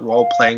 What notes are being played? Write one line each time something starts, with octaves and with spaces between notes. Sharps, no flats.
G5
F5